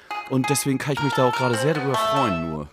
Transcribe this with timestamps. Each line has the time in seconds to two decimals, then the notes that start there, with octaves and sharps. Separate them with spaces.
0.11 G#4
0.44 G#4
0.97 A#4
1.12 A4
1.33 A#4
1.53 C4
1.75 B3
1.94 A3
2.16 E5